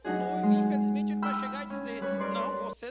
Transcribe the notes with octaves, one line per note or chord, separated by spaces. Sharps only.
F#3 D#4 F#4 G#4
G#3
G5 B5 E6 F6
C#4
G3 B4 C#5
A#4 B4 D5 C6